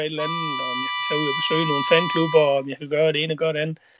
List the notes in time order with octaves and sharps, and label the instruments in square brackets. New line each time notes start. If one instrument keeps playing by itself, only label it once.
[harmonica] B5 D6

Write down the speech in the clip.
et eller andet, og om jeg kan tage ud og besøge nogle fanklubber, og om jeg kan gøre det ene og gøre det andet,